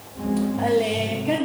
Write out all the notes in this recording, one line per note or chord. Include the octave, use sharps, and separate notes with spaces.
C#2 F3 F#3 G#3 C4 C#4
G#2 F#3 A#3
G#2 C3 F#3